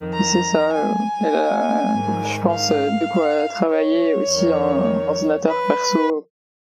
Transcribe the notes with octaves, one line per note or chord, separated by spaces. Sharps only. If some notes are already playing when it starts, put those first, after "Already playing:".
Already playing: F2 D#3
A#5
G#5
G#2 D#3
F5
C#5
F2 D#3
B4